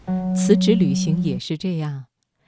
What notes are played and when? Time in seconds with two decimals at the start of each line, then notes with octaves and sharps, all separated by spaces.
0.07 F#3